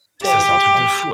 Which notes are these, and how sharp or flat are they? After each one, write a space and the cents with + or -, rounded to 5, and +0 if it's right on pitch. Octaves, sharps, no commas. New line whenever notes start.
G4 +15